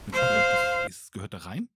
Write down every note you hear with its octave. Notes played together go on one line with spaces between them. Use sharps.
C5 F5